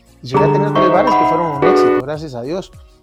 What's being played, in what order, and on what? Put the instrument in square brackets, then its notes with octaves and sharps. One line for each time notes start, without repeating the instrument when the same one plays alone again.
[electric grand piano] D3 G3 [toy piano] G#4 A#5
[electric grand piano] D#4 C5 E5 [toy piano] C#6
[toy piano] F#5 B5
[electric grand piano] D4 F#4 B4 [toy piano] G#4 A4